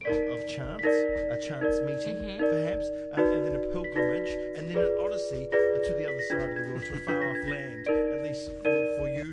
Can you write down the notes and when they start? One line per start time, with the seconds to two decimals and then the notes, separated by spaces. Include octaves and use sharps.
0.01 D7
0.05 D#4 A#4 D5 B6
0.79 B6
0.83 D#4 A#4 D5 A#6
1.61 D#4 A#4 D5 G#6
2.39 D#4 A#4 D5
3.17 D#4 F#4 B4 D5
3.84 B6
3.96 D#4 F#4 B4 D5 A#6
4.74 F4 G#4 B4 D5
5.52 F4 G#4 B4 D5 A#6
6.08 B6
6.19 A#6
6.30 D4 F4 B4 G#6
6.56 G#6
6.82 B6
7.08 D4 F4 B4 B6
7.22 A#6
7.35 G#6
7.48 A#6
7.86 D#4 A#4 D5 D7
8.65 D#4 A#4 D5 D#7